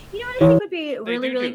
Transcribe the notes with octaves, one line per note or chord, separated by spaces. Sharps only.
E3 C#5